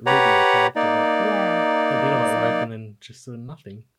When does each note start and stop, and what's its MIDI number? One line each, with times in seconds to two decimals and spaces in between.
0.06 0.67 67
0.06 0.67 71
0.06 0.67 73
0.06 0.67 78
0.06 0.67 82
0.76 2.63 58
0.76 2.63 63
0.76 2.63 74